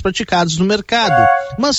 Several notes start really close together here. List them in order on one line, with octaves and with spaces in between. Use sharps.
C#5 F5 F#5